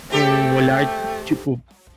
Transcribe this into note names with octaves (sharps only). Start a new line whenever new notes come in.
A3 C4 G4 A4 G5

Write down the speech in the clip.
com um olhar, tipo.